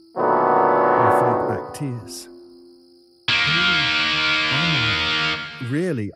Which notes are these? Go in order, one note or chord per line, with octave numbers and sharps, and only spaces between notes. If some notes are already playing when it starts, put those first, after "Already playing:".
A#2 D3 D#3 F#3 A3 B3
D#3 A#3